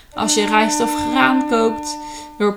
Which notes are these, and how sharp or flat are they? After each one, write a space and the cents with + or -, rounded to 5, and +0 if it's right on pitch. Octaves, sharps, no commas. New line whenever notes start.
D4 +30